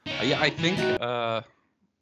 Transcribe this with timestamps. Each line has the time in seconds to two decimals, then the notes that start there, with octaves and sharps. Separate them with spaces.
0.07 D#4 C#5
0.58 E3
0.77 A2 D#4 F#4 G5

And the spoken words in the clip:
uh, yeah, I think uh,